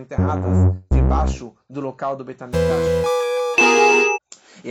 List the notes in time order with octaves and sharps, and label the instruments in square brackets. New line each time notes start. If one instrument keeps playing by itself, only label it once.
[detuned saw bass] F#2
C2
[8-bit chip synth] E2 E3 C5 [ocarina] B4
[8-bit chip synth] G#5 D6
[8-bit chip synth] B3 F4 [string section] G4 G#4 A#4 [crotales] E7